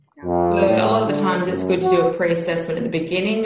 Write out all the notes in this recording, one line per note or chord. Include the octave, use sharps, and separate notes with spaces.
F2
A2
D3
F#2
F#4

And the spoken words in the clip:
Yeah. So a lot of the times, it's good to do a pre-assessment at the beginning